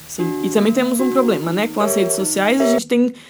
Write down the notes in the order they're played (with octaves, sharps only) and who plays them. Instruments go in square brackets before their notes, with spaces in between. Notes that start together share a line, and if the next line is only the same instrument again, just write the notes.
[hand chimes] D4 F#4
A#3
D4 F#4
D#4
G4 A#4 C#5 E5
D#4
G4 A#4 C#5 E5